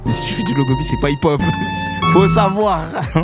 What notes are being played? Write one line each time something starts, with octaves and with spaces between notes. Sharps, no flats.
B2 D3 F3 A#5
A1 F#2 A5
E2 C#6 E6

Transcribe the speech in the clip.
Mais si tu fais du logobi, c'est pas hip-hop. Faut savoir.